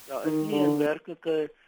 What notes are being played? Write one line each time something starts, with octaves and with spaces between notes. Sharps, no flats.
D#3
D3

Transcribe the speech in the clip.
Daar is nie 'n werklike